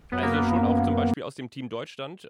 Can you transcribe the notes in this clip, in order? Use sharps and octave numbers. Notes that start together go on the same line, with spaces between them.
F#2 B3
A#3
B3